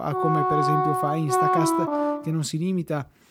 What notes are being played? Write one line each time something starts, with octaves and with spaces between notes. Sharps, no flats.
F#4
F#4
E4
D4